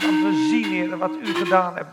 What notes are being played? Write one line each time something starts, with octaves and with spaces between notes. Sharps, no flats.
D#4
D#4
E4
F4
F4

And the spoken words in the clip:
Want we zien, Heer, wat u gedaan hebt.